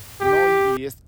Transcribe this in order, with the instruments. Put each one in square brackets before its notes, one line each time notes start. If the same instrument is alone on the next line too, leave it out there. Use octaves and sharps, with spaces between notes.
[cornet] G4